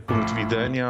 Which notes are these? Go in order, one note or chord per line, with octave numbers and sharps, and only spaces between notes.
A1 A2 F3 D6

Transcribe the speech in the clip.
punkt widzenia